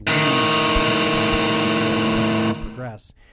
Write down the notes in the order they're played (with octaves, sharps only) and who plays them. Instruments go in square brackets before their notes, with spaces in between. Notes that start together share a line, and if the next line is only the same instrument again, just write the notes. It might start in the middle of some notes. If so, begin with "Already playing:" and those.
[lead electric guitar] A2 D#3